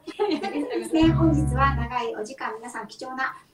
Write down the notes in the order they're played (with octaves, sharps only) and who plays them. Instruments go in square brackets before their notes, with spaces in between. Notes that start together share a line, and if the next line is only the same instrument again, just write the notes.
[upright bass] C#2 B2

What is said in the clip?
ということでですね、本日は長いお時間、皆さん貴重な、